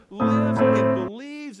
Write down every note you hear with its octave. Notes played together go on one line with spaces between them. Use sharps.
A2 A3 C4 D#6
A2 A3 C4